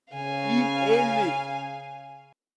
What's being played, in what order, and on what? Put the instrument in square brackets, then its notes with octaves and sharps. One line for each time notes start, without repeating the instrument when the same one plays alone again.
[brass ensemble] C#3 [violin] F5 G#5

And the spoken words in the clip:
ihm ähnlich.